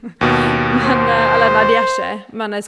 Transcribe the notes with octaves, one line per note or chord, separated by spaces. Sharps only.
D#2 B2
C5